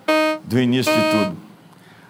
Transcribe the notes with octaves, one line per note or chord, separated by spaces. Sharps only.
D#4
D#4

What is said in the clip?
do início de tudo.